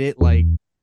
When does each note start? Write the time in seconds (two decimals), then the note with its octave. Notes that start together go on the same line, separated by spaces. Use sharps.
0.21 E2